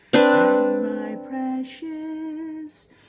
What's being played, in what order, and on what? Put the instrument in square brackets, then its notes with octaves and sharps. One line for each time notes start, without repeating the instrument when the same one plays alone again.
[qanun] C4 D4 B4